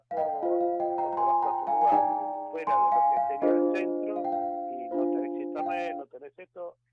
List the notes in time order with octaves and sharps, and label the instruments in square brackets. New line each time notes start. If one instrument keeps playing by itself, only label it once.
[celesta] F5
D#5 G5
F4 C5 F5
F5
D#5 G5
G5 A#5
A#5
G#5 C6
G5 A#5
F5 G#5
G#5
D#4 G#4 D5 G5 A#5
G#5 C6
F5 G#5
F5
D4 F4 G#4 C5 D#5
F5
G5
F5
D4 F4 C5
G5
F5